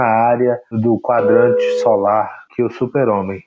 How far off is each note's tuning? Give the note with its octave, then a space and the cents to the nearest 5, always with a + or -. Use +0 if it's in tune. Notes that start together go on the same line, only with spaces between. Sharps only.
A3 +0 G#4 +0 B4 +0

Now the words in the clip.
área do quadrante solar que o super-homem.